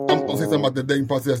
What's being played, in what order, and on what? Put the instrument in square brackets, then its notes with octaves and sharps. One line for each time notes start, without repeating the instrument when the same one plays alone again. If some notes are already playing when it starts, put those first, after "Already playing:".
Already playing: [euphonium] C#3
[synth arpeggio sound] F#4
[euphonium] G#2